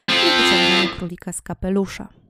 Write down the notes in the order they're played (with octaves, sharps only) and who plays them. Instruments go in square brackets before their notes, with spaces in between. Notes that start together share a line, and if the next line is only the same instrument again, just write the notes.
[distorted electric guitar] F3 C4